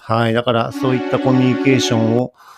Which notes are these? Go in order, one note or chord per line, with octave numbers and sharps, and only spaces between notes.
C#4 D4 F#4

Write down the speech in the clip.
はい。だから、そういったコミュニケーションを、